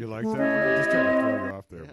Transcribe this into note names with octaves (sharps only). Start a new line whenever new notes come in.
A3
C#4 E4 C#5 D#5
G4
C4